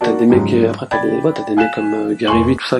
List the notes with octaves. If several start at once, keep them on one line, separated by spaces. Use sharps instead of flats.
A#3 F#4 D5 A5
G#2 C#3 F3 F#3 G4
D5 G5 B5 G#6 A6
F5 G#5 F#6 B6 E7
F1 A#3 G#5 C6 C#6 F#7